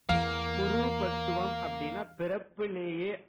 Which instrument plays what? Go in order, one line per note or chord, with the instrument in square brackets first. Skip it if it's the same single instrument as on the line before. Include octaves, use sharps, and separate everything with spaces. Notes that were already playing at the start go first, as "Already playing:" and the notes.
[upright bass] E2 [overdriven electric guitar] A#3 [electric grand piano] F5